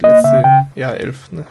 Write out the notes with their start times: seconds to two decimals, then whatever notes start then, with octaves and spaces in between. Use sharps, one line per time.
0.03 A#3 D#5
0.24 C#3 E5
0.44 C#3 G5